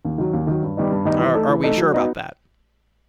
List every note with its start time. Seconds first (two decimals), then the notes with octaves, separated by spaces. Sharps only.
0.05 D#2
0.18 D#3 F#3
0.33 D#2
0.47 D#3 F#3
0.63 G2
0.77 D#3 G3 B3 D#4
0.92 G2
1.05 D#3 G3 B3 D#4
1.19 E3
1.34 A3 D#4 A4
1.49 E3
1.63 A3 D#4 A4
1.77 F#3
1.92 B3 D#4 F#4